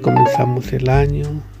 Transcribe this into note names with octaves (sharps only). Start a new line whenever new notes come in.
F5
A5
C#5
G#5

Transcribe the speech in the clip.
comenzamos el año,